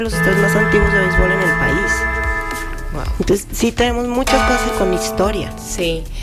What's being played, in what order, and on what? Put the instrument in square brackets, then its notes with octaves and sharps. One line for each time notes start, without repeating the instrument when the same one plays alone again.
[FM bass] E3 [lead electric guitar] A3 [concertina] E4 G#4 [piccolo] A6
[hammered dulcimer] A3 C6 [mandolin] B3 G4 F#5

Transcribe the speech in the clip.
los estadios más antiguos de béisbol en el país. Entonces sí tenemos muchas cosas con historia. Sí,